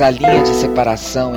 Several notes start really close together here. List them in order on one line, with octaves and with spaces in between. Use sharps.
F5 A4 F#4 B3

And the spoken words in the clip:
a linha de separação